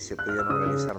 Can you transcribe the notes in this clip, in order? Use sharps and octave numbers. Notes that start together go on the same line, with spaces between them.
F#6
F6
E6
C#3 D#6
C#3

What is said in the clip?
se podían organizar